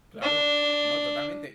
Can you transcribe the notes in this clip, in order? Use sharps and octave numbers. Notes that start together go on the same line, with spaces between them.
D4